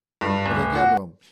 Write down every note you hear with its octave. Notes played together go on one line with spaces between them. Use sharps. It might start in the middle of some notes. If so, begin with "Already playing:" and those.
G2
D1
F#4